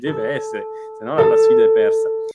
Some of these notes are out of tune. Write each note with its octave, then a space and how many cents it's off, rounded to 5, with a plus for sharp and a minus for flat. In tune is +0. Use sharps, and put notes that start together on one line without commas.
A4 -10
A4 +15